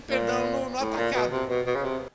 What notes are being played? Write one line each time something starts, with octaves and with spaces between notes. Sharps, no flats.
A#2
A2
A#2
B2
C3
B2
B2
C#3
C3